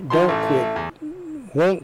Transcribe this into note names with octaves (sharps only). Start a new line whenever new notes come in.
D#3 F3 C6
A1 A3
E2